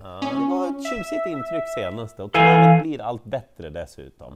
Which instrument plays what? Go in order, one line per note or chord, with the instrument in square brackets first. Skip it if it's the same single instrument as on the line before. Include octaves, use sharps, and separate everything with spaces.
[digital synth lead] C#4
E5
[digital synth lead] E3 [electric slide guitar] A4 F5 G#5